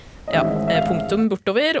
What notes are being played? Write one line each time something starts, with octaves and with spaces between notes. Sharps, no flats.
D#5
A1 G#2 D#3 G#3 C4 E5
E5
F5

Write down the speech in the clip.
ja, eh, punktum bortover.